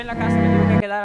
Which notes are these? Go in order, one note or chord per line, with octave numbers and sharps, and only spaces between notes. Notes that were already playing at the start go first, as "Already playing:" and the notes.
G2 E3 A#3